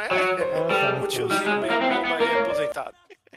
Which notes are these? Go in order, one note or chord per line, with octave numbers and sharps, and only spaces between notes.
F#3 C#5
C5
B4
G3 A4
G#4
G4
F#4
G3 D#4
G#3
E4
A#3
C4
B3
B3
A#3 A#4
C#5
D5